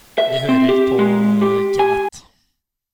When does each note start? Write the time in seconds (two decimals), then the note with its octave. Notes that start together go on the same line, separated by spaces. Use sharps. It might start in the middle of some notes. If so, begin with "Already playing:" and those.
0.18 E5
0.49 C4
0.69 G4
0.99 G#3
1.41 G4
1.79 G#5